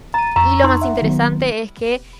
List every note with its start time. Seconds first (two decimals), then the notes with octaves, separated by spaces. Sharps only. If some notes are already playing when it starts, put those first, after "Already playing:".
0.14 A#5 A6 D#7
0.36 F2 A#5 C#6 E6
0.64 D#4 C6
0.81 E5 F#5
1.02 D#3 F#3 B3